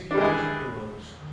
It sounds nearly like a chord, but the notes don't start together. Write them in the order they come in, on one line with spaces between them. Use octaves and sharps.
D4 G3 G#3 E3 G#4